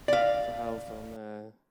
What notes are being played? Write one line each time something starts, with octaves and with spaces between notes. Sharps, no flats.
D5 F5